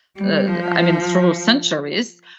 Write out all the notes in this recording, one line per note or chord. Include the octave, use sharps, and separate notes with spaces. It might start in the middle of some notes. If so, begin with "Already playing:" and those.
G3
F3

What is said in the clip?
uh, I mean, through centuries,